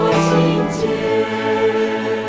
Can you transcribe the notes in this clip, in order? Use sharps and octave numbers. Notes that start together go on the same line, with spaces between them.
E3 G3